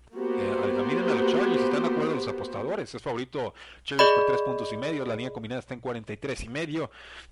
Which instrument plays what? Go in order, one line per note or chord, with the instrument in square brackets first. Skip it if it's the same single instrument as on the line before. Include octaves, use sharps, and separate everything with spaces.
[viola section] A#3 B3 F#4 G4 C5
[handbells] G#4 D5 D#5 B5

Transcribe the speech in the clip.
Eh, a, mí denme los Chargers, si están de acuerdo los apostadores. Es favorito Chargers por 3 puntos y medio. La línea combinada está en 43 y medio.